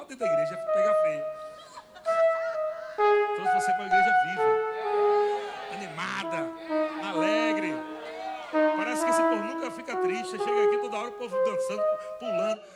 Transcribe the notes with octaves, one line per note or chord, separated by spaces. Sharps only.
E5
D#5
E5
D#5
G#4
F#5
F#5
A4
G#4
E4
D#4
D#4
D#4
E4
F#4
G#4
C5
D#5
E5